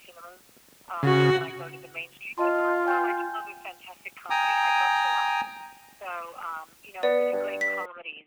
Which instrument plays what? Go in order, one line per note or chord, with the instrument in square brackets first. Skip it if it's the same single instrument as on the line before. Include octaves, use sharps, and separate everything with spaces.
[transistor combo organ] C#3 [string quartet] F#4
[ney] F4 [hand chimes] D#5 A5 C6
[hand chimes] G5 G#5 G6
[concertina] G5 G#5 A#5 D#6
[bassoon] B3 [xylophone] D5
[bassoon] G2
[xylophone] B6